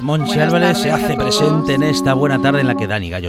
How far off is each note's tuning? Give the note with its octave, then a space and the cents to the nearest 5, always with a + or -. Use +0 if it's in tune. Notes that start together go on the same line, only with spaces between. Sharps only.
A#3 +0 G4 +35 F#5 +0
G3 -30 C#4 -5 F#4 -20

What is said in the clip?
Monchi Buenas Álvarez se hace presente en esta buena tarde en la que Dani Gallo